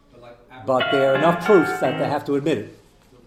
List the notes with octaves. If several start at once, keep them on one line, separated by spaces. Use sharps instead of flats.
F#4 E5 F5 F6
F3 G3 D4 F4 G#4
G4 A4 F#5 F6
D#3 C4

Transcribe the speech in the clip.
But like But there are enough proofs that they have to admit it.